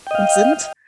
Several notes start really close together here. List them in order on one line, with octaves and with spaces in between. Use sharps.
G5 D#5 F5